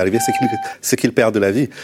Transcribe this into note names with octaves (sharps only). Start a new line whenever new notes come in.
G5